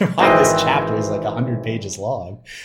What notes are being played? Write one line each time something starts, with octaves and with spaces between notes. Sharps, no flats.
G#1 E3 C4 D#5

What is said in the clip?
why this chapter is like hundred pages long.